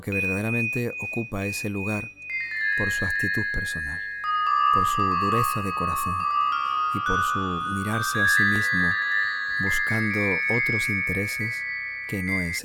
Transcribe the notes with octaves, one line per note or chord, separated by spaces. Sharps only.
D#7
D#7
C7
A#6
A6
G#6
A#6
A#6
D#6
D6
D6
D#6
D6
C#6
D6
C#6
D6
D#6
F6
F#6
G6
G#6
A6
B6
A#6
G#6
A6
A#6
B6
C7
C7
C#7
D7
C#7
C#7
C7
B6
C7